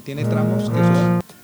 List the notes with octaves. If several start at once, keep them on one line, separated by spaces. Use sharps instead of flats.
A#2 G#3
A#2 F3